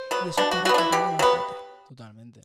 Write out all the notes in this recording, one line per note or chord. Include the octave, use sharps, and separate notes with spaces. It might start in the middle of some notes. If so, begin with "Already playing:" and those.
Already playing: C5
F#3 B3
B2 D4
F#4
F#3 B3 D4 F#4
E4
B2 G4
F#3 B3